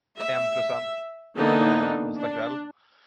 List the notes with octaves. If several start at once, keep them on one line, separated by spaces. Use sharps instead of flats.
E5
D3 E3 A#3 B3 D#4
D4